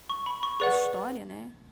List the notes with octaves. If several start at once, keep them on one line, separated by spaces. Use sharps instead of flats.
C#6
B5
C#6
G#4 B4 D5 F#5 C#6